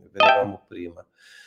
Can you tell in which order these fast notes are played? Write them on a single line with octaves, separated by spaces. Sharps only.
D#5 A5 E5 G5